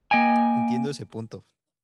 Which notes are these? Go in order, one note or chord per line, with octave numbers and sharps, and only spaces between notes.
A#3 D#5 G5 G#5